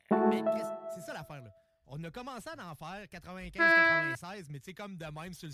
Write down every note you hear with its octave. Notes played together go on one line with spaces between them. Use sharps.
G#3 A3 E4 F#4 A5
E5
E4